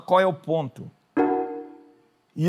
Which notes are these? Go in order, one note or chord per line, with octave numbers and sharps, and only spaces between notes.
D4 E4 F#4 A#4 F#5 A5